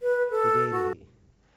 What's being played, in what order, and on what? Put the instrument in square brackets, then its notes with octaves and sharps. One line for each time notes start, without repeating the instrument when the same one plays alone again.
[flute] B4
A4
F#4